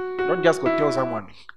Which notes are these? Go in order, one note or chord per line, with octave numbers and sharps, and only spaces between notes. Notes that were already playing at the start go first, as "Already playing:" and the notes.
Already playing: F#4
F#4
E4